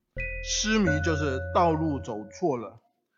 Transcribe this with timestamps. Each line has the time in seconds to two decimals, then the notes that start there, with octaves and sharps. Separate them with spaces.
0.17 E1 C5 B6 D#7
0.86 F2 C#5 F5 F#6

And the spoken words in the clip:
失迷就是道路走错了。